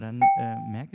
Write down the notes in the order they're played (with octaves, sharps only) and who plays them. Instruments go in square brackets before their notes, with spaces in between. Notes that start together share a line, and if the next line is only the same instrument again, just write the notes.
[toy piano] G5